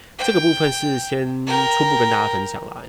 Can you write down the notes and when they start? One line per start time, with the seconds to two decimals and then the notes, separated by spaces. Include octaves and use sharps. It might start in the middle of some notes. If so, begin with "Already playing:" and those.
0.18 G5
1.47 A#4 G5